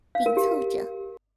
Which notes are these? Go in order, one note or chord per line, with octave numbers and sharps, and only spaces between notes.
F5
A#4
G4